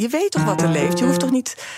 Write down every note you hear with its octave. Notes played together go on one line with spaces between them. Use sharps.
D#3
E3
F3
F3